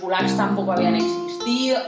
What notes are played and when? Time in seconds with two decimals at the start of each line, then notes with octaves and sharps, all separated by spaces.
0.20 C2
0.77 A1
1.00 F4
1.40 A4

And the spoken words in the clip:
gulags tampoco habían existido,